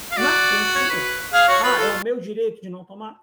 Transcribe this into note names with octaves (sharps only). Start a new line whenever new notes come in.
F5
F#4 D5
C#5
B4
G#4 F5
F#4 C#5
F4 B4
A4